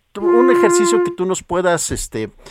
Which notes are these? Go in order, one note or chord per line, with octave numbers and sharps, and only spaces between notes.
F4